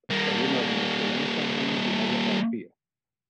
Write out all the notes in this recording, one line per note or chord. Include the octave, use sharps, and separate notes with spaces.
G3 A#3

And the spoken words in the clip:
دلیل نابینا شدنش هم همین بیماری آرپیه